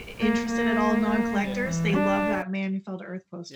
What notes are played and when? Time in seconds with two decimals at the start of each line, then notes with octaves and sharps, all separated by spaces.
0.20 A#3
0.49 A#3
1.08 A#3
1.37 G3
1.66 E3
1.95 D4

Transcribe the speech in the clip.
interested at all, non-collectors. They love that man who fell to earth poster.